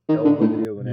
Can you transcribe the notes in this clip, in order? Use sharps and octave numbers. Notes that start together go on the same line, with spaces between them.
D#3
D3
A2